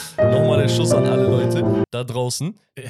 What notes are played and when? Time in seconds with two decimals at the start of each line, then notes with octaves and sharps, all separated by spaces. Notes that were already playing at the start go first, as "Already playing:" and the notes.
0.18 A#2 G3 D#5
0.55 A#2 F3
0.90 C3 G3 D5
1.26 A#2 F3
1.62 A2 G3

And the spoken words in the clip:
Nochmal der Schuss an alle Leute da draußen, Ja.